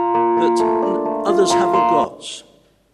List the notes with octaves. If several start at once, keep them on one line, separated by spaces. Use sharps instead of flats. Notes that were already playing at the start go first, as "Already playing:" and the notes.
Already playing: F4 A#5
A#3
A#3
A3
D4
A3
F4
F4 A#5
A#3 C6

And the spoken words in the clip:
that others haven't got,